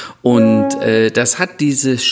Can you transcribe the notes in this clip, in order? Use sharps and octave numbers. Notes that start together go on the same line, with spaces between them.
C#4